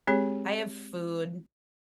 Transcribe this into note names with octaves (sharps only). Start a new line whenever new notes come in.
G#3 C4 G4 G#4 C#5